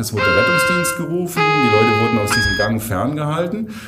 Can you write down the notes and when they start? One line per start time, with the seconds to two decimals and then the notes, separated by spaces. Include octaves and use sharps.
0.17 C5 F6
1.36 G#4
2.30 G#6